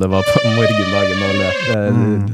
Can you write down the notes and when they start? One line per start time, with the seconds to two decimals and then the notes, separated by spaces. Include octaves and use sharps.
0.09 D5
0.42 D#5
0.76 D5
1.10 C#5
1.44 C5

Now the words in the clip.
det var på morgendagen av løp, eh, Mm.